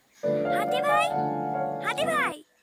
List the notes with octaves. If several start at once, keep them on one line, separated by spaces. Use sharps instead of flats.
F#2 D3 F3 A3 B4 D5
C#5 F5
D5 F#5
F5 G#5
F#2 D3 F3 A3 F#5 A5
C#5 F5
F#1 F2 F3 B3